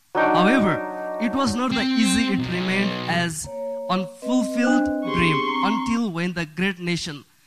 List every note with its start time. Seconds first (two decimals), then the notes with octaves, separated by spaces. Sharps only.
0.15 F#3 D4 D#4 D6
1.72 C4
2.38 B1
3.44 A#3 C#5
4.22 C4 B4 D#5
4.63 D4 C5
5.05 B3 G4 G#4 C6 C#6
5.43 C4 A#5